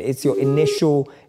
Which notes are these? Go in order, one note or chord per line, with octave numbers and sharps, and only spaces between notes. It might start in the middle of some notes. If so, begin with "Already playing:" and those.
D4
G4
G#4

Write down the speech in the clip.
It's your initial